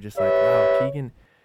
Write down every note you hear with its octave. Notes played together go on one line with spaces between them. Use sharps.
G4 B4 C#5 E5